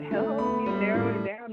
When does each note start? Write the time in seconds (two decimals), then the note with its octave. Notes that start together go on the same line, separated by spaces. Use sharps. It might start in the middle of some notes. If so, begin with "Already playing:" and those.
Already playing: D3
0.11 A3
0.38 B3 B5
0.66 G3
0.94 A2